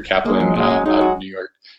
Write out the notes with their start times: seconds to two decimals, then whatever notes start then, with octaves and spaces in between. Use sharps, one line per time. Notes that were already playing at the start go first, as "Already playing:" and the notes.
0.24 F#3 G#3 A#3
0.40 F3
0.55 A#2 F#3 G#3
0.70 C#4
0.85 F#3 G#3 D#4
1.01 F#4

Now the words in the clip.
Kaplan um, out of New York